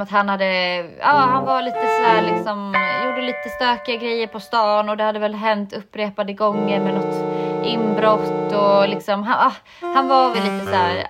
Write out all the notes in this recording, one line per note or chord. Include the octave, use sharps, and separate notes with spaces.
G2 C#3
F5
A4
A2 F3
D5 F#5 C6
D#3 F#3 A4
F4
G3
G2